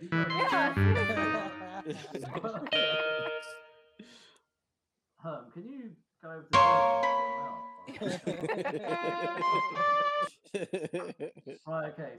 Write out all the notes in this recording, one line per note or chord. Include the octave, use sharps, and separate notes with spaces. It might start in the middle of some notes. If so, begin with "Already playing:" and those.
E3
C6
C#4
G2
D5
D#4
A#4 D#5
A#3 C#5 C6 C#6
B5
F4
C6
D5